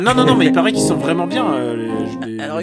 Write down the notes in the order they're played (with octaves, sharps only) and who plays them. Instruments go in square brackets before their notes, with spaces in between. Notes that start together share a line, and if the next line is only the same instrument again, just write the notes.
[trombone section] C#3 F3 A#3 D#4 A#4 [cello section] C4
[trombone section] C#2 C3 D#3 G#3 C4
[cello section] C#4
[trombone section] A#2 G#3 C#4 [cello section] D#4
[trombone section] C2 C3 F3 A#3 C#4 [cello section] C4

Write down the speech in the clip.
Non non non, mais il paraît qu'ils sont vraiment bien euh, les, les, Alors, les